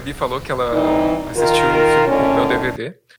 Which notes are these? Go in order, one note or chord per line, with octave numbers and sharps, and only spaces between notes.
C3 E3 G3 D#4
D#3 F4 A#4
F#2 A2 D3 D#3 C#4